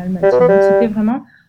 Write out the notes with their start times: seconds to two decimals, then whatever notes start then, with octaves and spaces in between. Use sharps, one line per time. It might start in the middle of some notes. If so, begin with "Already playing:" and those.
0.23 G3
0.32 B2
0.40 B3
0.49 G3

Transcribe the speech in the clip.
Almaty. Donc c'était vraiment